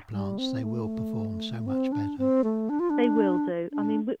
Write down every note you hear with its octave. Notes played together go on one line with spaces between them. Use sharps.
G3
C4
A3
C4
D4
C4
A3
D4
F4
D4
D4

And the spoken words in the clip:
plants, they will perform so much better. They will do. I mean, with,